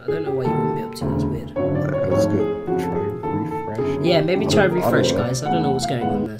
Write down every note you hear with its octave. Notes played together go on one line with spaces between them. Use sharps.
G#4
G4
D#2 D#3 G3 A#3 A4
E1 D2 C#3 E3 A3
G#1 F#2 D3 F#3 C#5
D5
C#5
G#1 G#2 F3 A3 C#5
G#4
F2 C#3 F3 F#4
A4
G#4
D#2 C#3 E3 A4
A4
G1 F#2 C#3 G#4
G4
G#1 F#2 D3 F3 A3 G4
G#4
A#4
C#2 C#3 F#3 A#3 C5
D5
E2 C#3 E3 A3 F#5
F#5
F5
D#3 G#3 B3 F#5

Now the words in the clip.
I don't know why you wouldn't be able to. That's weird. I was uh, good. Try refresh. it. Yeah, maybe try don't- I refresh, guys. I don't know what's going on there.